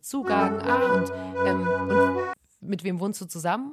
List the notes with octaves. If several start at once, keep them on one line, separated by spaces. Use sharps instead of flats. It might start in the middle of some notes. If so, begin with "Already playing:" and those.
F#2 F#4
A4
F#2
B4
F#2 B4
F#2
F#2 B4
F#2 B4
F#2 B4
F#4